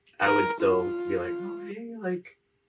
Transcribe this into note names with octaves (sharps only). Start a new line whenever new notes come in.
A#4
F4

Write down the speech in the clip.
I would still be like, oh hey, like,